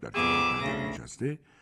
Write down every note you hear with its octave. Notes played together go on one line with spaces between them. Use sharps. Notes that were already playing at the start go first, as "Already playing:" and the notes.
F2 B3 G#4 D6 E6
D2 C#3 A#6